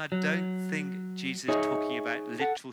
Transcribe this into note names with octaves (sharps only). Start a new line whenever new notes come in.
F#3
D#4 G#4 C#5 D#5 E5
A4 F#5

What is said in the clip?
I don't think Jesus is talking about literal